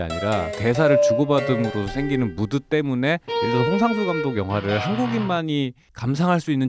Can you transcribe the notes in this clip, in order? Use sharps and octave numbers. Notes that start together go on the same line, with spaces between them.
E5
G#3
B4
D3
C#3
G5
G4
A#4
E3
D#5 F#5
B1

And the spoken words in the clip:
아니라 대사를 주고받음으로써 생기는 무드 때문에 예를 들어서 홍상수 감독 영화를 한국인만이 감상할 수 있는